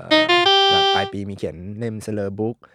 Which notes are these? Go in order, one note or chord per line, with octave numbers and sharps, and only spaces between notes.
D#4
F4
G4